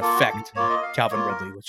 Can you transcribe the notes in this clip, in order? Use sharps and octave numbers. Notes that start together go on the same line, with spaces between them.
A#3 F4 A4
F#4
A4
A#3 F4 C#5
D#5
F5
D#5
A#3 F4 C#5
A#4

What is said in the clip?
affect Mhm. Calvin Ridley, let's